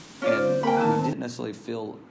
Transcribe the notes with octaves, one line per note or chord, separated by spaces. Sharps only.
C#4 F4 C#5 D5
D3 C5
A#3 C4 G5 G#5 B5
D#3 D#4 B4 A5 E6
C4